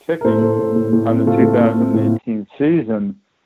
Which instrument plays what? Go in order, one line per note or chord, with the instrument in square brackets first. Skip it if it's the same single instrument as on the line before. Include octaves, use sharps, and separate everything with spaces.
[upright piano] A#4
A2 A4 C5
A3
A2
A2
A2
C4
A3 F4 A4
A3
A3
C4
A2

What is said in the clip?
ticking on the 2018 season.